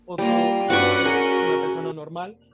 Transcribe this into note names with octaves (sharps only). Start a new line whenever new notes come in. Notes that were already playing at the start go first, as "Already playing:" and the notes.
G3 A#3 F4
G2 C#4 F#4 B4 D5 F#5 C#6
F#4 G#4 A#4